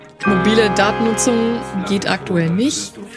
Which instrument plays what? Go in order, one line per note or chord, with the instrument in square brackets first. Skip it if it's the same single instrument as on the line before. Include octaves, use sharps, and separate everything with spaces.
[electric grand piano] C2 D#7 [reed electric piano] F#4 D6 G6 [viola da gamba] G#4 C5 [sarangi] G#5